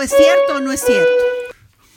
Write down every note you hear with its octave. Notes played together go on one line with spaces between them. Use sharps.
C#5
B4